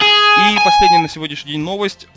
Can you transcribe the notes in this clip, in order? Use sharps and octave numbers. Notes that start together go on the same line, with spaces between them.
G#4
G#5